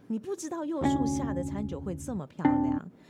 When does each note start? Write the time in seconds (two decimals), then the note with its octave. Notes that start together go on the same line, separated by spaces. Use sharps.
0.81 F1 D2 C4 C#4
2.45 D#1 C4 D4